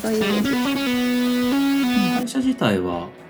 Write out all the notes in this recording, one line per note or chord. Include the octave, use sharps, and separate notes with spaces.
G3
G#3
C#4
B3
C#4
C#4
B3
C#4
B3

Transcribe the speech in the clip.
そういうイメージですね。会社自体は